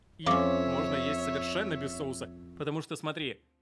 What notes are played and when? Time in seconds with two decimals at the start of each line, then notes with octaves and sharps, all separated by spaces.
0.26 F2 C#4 C#5 E5 F5 D6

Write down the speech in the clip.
их можно есть совершенно без соуса. Потому что, смотри,